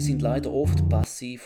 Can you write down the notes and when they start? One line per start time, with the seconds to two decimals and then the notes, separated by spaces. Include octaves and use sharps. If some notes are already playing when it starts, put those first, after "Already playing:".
Already playing: D2 D3 D4
0.64 F2 D3